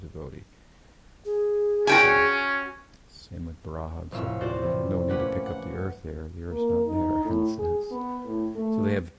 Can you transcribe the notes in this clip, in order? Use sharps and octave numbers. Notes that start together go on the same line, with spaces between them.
G#4
C#4 F#4 G5 G#5
F1 A2 F5 C#6 E6
F4 F#4 C5 D5
C3 E3 F3
A3 A#3 C#4 G4 B4 F#5
F#5
A#3
D#4
A2
G#4
B3
A2
A3